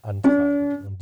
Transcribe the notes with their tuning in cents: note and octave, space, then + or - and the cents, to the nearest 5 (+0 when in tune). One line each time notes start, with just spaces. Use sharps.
D4 -45